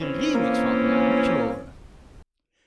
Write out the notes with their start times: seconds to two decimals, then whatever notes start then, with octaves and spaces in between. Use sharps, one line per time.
0.01 E3 C4 C#4
0.34 A#3